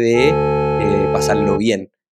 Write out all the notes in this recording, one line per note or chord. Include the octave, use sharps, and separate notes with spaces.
D2 D3 A4 G#5